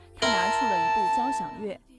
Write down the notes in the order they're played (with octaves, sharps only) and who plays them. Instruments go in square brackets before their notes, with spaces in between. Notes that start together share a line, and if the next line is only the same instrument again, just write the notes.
[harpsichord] E4 A#4 C6 [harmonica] A5